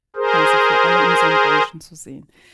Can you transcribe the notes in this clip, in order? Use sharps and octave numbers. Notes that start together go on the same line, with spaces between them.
G#4 A#4 C5